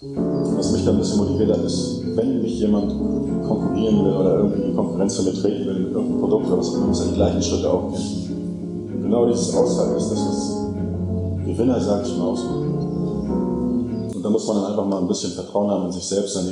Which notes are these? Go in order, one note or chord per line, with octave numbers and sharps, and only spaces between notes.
C#3
F3 A3 D4 F#4
C#3
F3 A3 D4 F#4
F#2
C#3 F#3
F#2
C#3 F#3
C#3
F3 B3 F#4 B4
C#3
F3 B3 F#4 B4
A2
F#3 B3 F4 A4
A2
F#3 B3 F4 A4
C#2
B2 A3 D4 G#4
C#2
B2 A3 D4 G#4
C#3
F3 A3 F4
C#3
F3 A3 F4
D2
D3 G#3 C#4
D2
D3 G#3 C#4
F3
B3 F4 B4
F3
B3 F4 B4
A2
F#3 B3 D4
A2
F#3 B3 D4
B2
G#3 D4 F#4
B2
G#3 D4 F#4
C#3
F#3 B3 F4 G#4
C#3
F#3 B3 F4 G#4
F2
F3 G#3 D4
F2
F3 G#3 D4
G#2
G#3 C#4 G#4
G#2
G#3 C#4 G#4
F3
G#3 D4 F4
F3
G#3 D4 F4
G#2
F#3 B3 F#4
G#2
F#3 B3 F#4
F3
A3 D4 F#4 B4
F3
A3 D4 F#4 B4
G#2
G#3 C#4
G#2
G#3 C#4
F#2
F3 A3
F#2
F3 A3
D3
F#3 C#4 G#4
D3
F#3 C#4 G#4
B2
F#3 B3 F4
B2
F#3 B3 F4
D3
F3 G#3
D3
F3 G#3
C#2
B2 F#3 B3 F4
C#2
B2 F#3 B3 F4
A2
F#3 A3